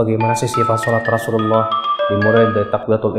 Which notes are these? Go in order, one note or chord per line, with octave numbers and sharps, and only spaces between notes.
A5
E6
A#6
A6
D#6
E6
D6
D6
D5
G#6
D#6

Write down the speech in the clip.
bagaimana sih sifat sholat Rasulullah dimulai dari takbiratul